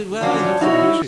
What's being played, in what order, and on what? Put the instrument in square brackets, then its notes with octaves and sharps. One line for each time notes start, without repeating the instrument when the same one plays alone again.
[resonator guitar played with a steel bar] F3 F#3 C#4 [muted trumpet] D4
[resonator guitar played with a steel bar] D#4 F#4 C#5 [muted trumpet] E4